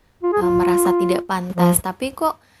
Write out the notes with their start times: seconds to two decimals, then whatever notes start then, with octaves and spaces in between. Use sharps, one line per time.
0.23 F4
0.32 G#4
0.42 F4
1.56 F3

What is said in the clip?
uh, merasa tidak pantas. Tapi kok